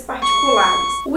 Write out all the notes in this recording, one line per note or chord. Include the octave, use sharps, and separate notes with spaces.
C#6